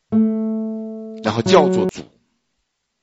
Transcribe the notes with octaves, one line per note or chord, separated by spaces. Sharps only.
A3
F#3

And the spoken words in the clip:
然后叫做祖。